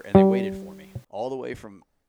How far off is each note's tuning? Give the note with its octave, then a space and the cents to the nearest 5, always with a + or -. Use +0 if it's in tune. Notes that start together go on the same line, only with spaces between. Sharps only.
G3 -30